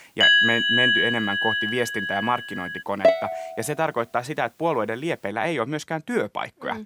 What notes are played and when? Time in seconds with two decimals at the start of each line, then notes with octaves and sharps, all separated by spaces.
0.21 G#6 F#7
3.05 E5 F#5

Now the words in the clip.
ja menty enemmän kohti viestintä- ja markkinointikonetta. Ja se tarkoittaa sitä, että puolueiden liepeillä ei ole myöskään työpaikkoja mm.